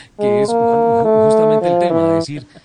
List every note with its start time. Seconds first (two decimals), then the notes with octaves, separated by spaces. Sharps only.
0.20 G#3
0.48 A#3
1.05 A3
1.61 F3
1.90 E3